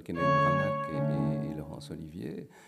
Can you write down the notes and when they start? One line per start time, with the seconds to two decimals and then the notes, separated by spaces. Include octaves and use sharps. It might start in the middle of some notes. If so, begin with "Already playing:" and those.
0.17 D3 A3 C#4 C#5
0.93 D3 A3 C#4